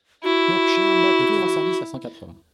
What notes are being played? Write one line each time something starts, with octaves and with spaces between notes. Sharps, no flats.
E4 F#4